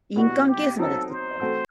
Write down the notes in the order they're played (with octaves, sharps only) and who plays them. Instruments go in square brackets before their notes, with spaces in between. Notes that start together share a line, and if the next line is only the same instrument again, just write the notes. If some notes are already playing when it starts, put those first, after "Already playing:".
[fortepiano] B2 G3 B3 E4 [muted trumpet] F#4
[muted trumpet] G4
[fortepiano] F#3 C4 D#4 [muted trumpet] A4
[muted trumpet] C5
[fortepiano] A3 C4 F#4 A4